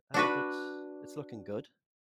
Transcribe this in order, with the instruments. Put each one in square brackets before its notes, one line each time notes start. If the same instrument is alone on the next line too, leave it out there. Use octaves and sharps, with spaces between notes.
[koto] D4 F#4 B4